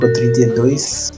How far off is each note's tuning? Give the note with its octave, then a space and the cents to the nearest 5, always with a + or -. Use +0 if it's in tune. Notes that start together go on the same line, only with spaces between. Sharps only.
F#4 +0 A#4 -30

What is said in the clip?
com 32,